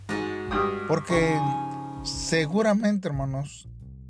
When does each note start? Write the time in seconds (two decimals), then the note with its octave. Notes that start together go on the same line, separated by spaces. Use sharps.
0.09 G#2 G#3 F#4
0.51 G2 G5 D#6
1.10 C#3 F3 D#4 G#5 C#6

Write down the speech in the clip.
Porque seguramente, hermanos,